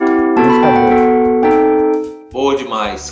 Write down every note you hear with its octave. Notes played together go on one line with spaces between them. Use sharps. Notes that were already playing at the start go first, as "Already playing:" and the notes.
Already playing: C4 E4 G4 F#5
B3 F#4 A4 A5
B5
G5
F#5
B3 F#4 A4
C4 D#4 A4 G5